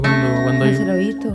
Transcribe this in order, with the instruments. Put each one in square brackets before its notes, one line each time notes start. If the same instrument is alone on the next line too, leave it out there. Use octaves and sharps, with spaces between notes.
[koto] A3 [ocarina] C#4 [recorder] A#6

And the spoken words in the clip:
cuando, cuando no hay se lo he visto.